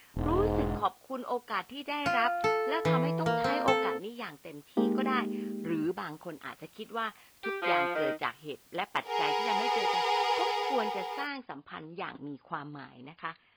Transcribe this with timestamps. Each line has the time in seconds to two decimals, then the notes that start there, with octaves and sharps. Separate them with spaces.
0.16 E1 G#2
2.06 F4
2.44 A4
2.85 E3
3.26 A#3
3.44 C4
3.68 A4
4.77 G#3 A#3 D#4 G4
7.43 G4
7.62 F3
7.95 D#3
9.06 G#4 A#4 B4 F#5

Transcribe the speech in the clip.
รู้สึกขอบคุณโอกาสที่ได้รับแล้วทำให้ต้องใช้โอกาสนี้อย่างเต็มที่ก็ได้หรือบางคนอาจจะคิดว่าทุกอย่างเกิดจากเหตุและปัจจัยที่ทำให้เจอกันก็ควรจะสร้างสัมพันธ์อย่างมีความหมายนะคะ